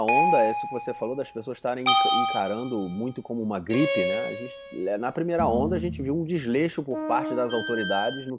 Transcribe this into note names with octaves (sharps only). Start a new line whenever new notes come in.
G#5
G5 D#6 G7
C#5
E2 A#2 D#3 A3
D#4
G6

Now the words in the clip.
onda, isso que você falou, das pessoas estarem encarando muito como uma gripe, né? A gente, na primeira onda, a gente viu um desleixo por parte das autoridades no